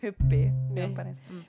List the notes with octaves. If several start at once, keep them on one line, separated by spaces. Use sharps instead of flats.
C3